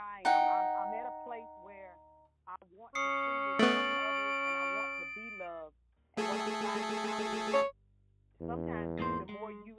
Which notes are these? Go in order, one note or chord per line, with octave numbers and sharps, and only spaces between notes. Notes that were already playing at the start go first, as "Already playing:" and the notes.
D#4 F#5 G5
C#4 D#6 C7 C#7
A3 B3 A6 D7 F#7
A3 G#4 A4
C#5
E2
G#2 A#3 C5
G#3